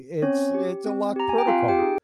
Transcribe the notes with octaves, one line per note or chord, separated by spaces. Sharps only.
C4 C#4 C#5
G4
C4
G4 A#5
G#5
G5
C4 F4 F5
G4 G5
D#4 G#4